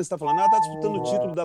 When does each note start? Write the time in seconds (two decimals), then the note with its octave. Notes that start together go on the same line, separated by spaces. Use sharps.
0.25 A5
0.60 D#3
0.94 B2